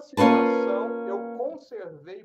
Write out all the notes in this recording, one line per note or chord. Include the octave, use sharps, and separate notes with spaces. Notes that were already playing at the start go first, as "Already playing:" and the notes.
A#3 C#4 F4 B4 A5